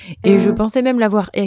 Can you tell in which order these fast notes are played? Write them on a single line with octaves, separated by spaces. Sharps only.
A3 G3 A#2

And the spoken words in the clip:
et je pensais même l'avoir